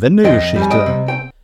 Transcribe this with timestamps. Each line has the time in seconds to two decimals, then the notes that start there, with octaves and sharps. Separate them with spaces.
0.24 F2 D#5 G5
0.56 G3
0.62 G#5
0.70 D#5 G5
0.86 C3
1.08 G5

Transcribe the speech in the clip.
Wendegeschichte,